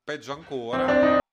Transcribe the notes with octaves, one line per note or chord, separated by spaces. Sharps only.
C4
D4
D#4